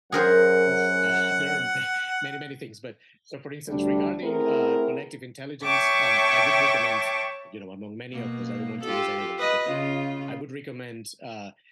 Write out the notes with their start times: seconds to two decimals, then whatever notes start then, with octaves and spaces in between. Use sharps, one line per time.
0.12 F#2 G#4 A#4 C5 F#5
3.68 D2 G3 D4
4.20 A3 B3 C4 E4 G#4 A#4
5.62 C#5 E5 G5 A5 C#6 D6
8.12 B2 A#3
8.83 F4 G4 A4
9.38 B4 D#5
9.68 C#3 F4